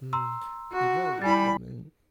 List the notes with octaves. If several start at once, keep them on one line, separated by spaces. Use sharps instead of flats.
A#5 C6 E6
F#4
G3 E4 G#5 B5 A6